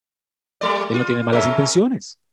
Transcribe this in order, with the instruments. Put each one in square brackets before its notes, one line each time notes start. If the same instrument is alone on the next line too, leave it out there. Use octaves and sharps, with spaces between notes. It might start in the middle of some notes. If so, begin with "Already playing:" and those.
[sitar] G3 G#3 D5
F4
[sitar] C3 C#4 A#4 [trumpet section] A4 E5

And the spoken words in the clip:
Él no tiene malas intenciones.